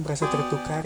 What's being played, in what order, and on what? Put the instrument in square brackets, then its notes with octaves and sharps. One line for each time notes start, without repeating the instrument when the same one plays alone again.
[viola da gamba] B3 D5 [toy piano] F#4 [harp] G5 G#5 D#6